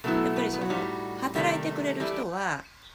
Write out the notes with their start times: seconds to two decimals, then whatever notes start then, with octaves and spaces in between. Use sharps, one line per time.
0.04 B2 F#3 A3 B3 E4 A4
0.36 B3 B4
0.53 B3 B4
0.61 F#4
0.70 A2 G3 D#4
1.35 C3 D#3 G3 A3 G4
2.00 E3 G3 A3 E4 G4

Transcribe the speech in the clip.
やっぱりその働いてくれる人は、